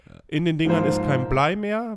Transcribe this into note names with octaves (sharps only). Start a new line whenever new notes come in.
G#2 F3 A#3 F4 C5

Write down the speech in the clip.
In den Dingern ist kein Blei mehr.